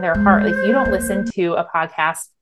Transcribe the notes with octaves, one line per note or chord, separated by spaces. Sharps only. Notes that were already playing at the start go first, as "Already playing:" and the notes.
Already playing: C5
G#3
A#3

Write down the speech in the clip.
their heart. Like you don't listen to a podcast